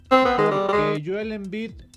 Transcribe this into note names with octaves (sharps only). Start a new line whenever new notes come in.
C4
B3
G#3
G3
G3
G#3